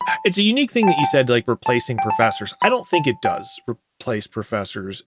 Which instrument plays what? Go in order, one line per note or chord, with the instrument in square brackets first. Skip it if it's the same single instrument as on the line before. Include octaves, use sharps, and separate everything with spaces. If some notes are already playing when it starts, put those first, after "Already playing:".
[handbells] B5
A5
A5
G5
A5
G5
A5
G5
A5
G5
B5
A5
G5